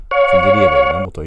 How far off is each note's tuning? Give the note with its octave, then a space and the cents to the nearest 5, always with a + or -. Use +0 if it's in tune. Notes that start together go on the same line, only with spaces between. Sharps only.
C#5 +15 F5 +35